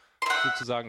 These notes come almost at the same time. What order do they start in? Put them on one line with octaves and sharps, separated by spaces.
C6 E5 F#5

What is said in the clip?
sozusagen.